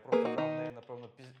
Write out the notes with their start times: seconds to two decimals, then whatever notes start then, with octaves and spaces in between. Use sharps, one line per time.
0.12 A#3 G#4 B4
0.25 D#4 F#4
0.38 D#3 D#4